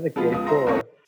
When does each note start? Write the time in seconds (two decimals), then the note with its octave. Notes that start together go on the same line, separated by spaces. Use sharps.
0.16 F3 G#3 B3 F4
0.32 C#2 D#6
0.47 C5 E5 A#5 C6 A#6
0.67 C2 F2 A#3 C4 C#4 C#6